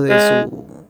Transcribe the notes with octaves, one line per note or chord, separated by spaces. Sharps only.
G#3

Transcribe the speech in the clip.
de su